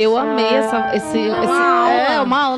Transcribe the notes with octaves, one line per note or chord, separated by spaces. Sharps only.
A3
G5
D#4
F4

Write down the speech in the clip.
Eu amei essa, esse, É uma esse- aula. É, uma aula.